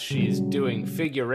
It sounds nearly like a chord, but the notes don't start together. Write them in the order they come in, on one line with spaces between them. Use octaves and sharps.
C#3 A#2 G3 F#3